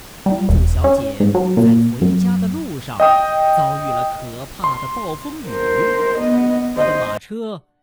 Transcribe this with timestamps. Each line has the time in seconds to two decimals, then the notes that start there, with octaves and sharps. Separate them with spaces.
0.26 G3
0.49 E1
0.84 C#4
1.20 G#2
1.35 F#3
1.57 A#2
2.01 F#2
3.00 D#5 G5 D#6
4.64 C6
5.46 A#4 C5
6.18 B3 D#5
6.76 C5 D#5